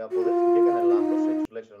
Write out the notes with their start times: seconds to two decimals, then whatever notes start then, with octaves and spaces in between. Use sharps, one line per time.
0.11 F#4
0.22 F4
0.89 F4
0.96 D#4